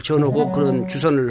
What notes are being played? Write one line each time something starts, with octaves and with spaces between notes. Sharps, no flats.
D3
B2
G#3
B3
F#3